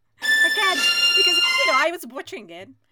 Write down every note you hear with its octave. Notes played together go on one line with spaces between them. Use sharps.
A6
F6
C6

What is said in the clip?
I can't because you know I was watching it